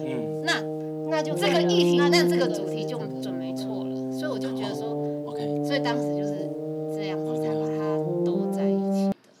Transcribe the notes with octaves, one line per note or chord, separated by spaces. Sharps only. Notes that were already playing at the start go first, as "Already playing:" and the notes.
Already playing: D#3
F3
D#3
C3
D3
D3
D#3
F3
G3
G3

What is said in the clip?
嗯那那就这个议题，那那这个主题就准没错了。嗯所以我就觉得说，OK，所以当时就是 这样子才把它都在一起的。